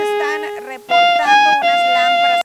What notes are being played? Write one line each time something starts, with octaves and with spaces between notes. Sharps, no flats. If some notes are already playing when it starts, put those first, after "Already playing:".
Already playing: G#4
F5
G#5
F5